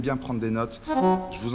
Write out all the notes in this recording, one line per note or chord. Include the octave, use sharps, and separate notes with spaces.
D#4
C4
F#3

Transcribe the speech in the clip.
bien prendre des notes, je vous